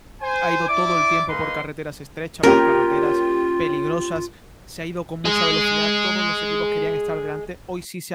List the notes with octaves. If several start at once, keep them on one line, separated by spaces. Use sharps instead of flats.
C5 G#5
E4 D5 D6
G#3 A#3 D#4 B4 C6
A#3 C#4 F4 G4 A#4
G#4 D#5